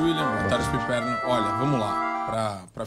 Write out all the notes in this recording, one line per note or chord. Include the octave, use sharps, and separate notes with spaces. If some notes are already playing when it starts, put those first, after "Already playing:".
Already playing: A#3 D4 G4
C5
D5
A#4
D5
F5
E5
A#3 E4 G4
E5
F5
G5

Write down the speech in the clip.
William. Boa, Boa tarde, tarde. Piperno. Olha, vamos lá. Para